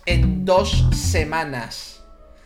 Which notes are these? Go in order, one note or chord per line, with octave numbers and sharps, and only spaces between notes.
B1
F#3
D#2
E1
D4
F2
A#3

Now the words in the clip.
en dos semanas.